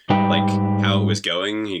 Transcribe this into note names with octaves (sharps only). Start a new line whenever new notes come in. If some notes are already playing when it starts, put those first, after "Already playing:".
G#2 G3 D#4 B4 G5